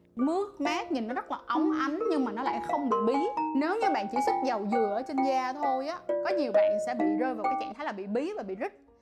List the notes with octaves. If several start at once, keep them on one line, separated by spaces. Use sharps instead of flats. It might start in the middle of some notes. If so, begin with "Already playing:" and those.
G#4 C5
F4 F5
C5
D#4
G4 A#4
F4 G#5
F5
A#4 C6
G#5
D#4 A#5
G4 C5 G5
G#5
F4 G5
G#4 C5 G5
F4 G5
G#4 C5 F5
F4 D5
D5
C5 D#5
D#4 F5
G#4 C5 G5